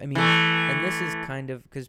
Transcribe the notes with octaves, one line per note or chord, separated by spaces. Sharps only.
E3 A3